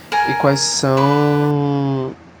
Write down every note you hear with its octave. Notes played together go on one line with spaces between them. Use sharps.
A#4 G#5
B4 D5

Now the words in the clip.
e quais são